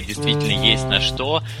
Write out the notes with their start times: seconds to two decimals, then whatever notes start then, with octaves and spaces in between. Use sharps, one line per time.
0.16 D3
0.53 C3